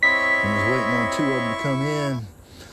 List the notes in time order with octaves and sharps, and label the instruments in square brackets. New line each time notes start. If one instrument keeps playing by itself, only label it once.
[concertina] C4 C#5 D#5 [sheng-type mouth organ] E4 C#6 [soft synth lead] B6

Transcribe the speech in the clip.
and I was waiting on two of them to come in.